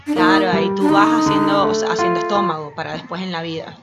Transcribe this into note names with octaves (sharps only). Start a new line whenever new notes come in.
D4
A#3 D#4
G3
D4
D3 D#4
D3
A3
F4
F4